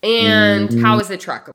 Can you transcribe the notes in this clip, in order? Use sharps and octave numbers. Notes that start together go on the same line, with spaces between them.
G#2
A#2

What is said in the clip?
And how is it trackable?